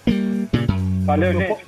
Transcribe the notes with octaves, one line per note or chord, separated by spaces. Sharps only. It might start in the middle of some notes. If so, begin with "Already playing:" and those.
G3 G#3 A#3
G2 A#2 C#3
F#2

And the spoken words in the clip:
Valeu, gente.